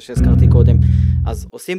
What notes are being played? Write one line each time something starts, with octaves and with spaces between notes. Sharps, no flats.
B1 E2